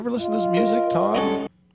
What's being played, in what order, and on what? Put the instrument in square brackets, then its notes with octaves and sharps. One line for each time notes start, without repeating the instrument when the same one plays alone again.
[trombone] F4 [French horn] D#5
[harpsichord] A#4
[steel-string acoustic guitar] G3 G#3 A4 [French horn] C#4 [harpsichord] D#4 F#4 G#4